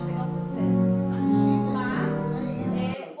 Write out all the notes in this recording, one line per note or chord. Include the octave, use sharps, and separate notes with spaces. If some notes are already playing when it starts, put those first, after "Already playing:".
Already playing: D3 F3 A#3
A#2 F#3 A#3 C#4
B2 G#3 C#4
D#3 G3 B3
A2 F#3 A3 C4